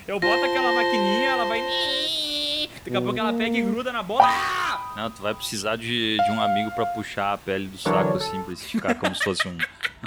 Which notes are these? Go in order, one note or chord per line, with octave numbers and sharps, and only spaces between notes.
F4 C5 A5 A#6
B2
A#3
G5 B5 D#6
F5
D3 E3 F#3 D4 A#4 C#5
A4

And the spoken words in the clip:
Eu boto aquela maquininha, ela vai. Daqui a pouco ela pega e gruda na bola. Ah! Não, tu vai precisar de, de um amigo pra puxar a pele do saco assim, pra isso ficar como se fosse um,